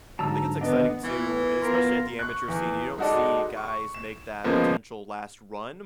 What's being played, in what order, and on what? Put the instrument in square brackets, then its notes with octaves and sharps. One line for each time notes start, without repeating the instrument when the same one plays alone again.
[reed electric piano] G#2 F#3 [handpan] D3 [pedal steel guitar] A5 A#5 E6
[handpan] D#3 F#5 [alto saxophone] B3 [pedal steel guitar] D4 D#5
[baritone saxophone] E3 [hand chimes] B3 B4
[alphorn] B3 [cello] F4 A#4 [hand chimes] C6
[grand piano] C#6 F#6
E2
G#3 D#4 F#4 A4 D5
C#6
E7
C#3 F3 G#3 A#3 B3